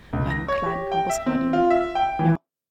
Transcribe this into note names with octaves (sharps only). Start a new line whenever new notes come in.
C#2
A#6
C#5
G4
G5
E5
C4
F4
E5
G5
E3